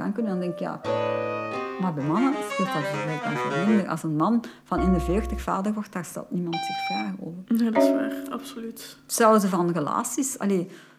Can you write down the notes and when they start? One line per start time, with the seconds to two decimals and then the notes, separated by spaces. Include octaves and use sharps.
0.19 D5
0.84 A2 D4 D#4 B4 C#5 D#5
1.51 B3 C4 F#4 G4
2.00 F2
2.15 F3
2.32 G#3
2.51 C#5
2.65 C4
2.81 G3
2.94 G#2
3.08 B3
3.22 A#3
3.34 B2
3.50 C#3
3.66 A#2
4.77 B1 F4 F5 C#6
6.54 G5
7.75 C#4 D4 F#4 C#5 D#5 E5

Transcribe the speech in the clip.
aan kunnen. Dan denk ik, ja... Maar bij mannen speelt dat dus blijkbaar veel minder. Als een man van in de 40 vader wordt, daar stelt niemand zich vragen over. Nee, dat is waar. Absoluut. Hetzelfde van relaties. Allee,